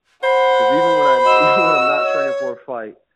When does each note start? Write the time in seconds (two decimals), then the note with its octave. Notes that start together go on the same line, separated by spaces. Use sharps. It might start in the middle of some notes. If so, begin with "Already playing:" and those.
0.23 C5 F#5 B5
1.24 F#4 D#5 E6
2.01 C#5